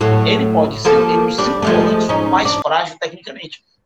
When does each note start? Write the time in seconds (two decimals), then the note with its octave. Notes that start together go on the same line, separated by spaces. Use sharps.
0.01 A2 F#3 A4
0.85 F3 A#3 A4
1.38 G3 D4
1.62 F3 G#3 A3
2.09 C#4 D#4
2.45 D4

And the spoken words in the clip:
ele pode ser, entre os cinco volantes, o mais frágil tecnicamente.